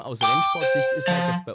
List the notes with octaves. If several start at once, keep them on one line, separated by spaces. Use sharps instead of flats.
G5 D6
C5
F3